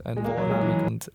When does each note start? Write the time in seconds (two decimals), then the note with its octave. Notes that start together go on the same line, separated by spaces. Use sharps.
0.16 G#3
0.25 A#3
0.37 F#3
0.49 G#3
0.62 E3